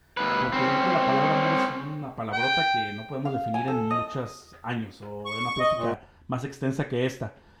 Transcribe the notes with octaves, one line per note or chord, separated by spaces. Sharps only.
D#2 B4
C4 C#4
G5
F5
G#5
A4
D#5
C#6
D#5
A#2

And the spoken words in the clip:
Porque yo creo que la palabra amor es una palabrota que no podemos definir en muchos años o en una plática más extensa que esta.